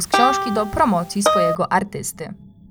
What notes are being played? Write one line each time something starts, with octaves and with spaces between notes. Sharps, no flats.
G4
D#5